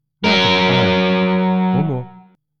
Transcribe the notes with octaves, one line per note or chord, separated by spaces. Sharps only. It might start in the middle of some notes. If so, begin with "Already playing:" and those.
F#3 A#4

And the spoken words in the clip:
那怎么办啊？伯母，